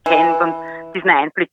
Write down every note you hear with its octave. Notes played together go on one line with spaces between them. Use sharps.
E3